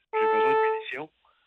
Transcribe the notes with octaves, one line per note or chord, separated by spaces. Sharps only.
A4